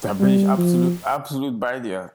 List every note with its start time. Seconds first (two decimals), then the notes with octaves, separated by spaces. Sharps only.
0.20 G3
0.57 F3